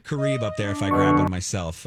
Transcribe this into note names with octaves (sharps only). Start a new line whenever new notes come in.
D#5
D4
B2 D3 C#6